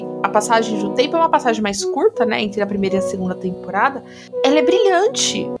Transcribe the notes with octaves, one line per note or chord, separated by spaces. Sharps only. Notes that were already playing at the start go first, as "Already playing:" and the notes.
Already playing: D#3 F#3 B3
D#4
D#4
F#4
B2 F#3 B3 B4
C#5
B4
C#3 F#3 B3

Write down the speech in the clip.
a, passagem do tempo, é uma passagem mais curta, né? Entre a primeira e a segunda temporada, ela é brilhante.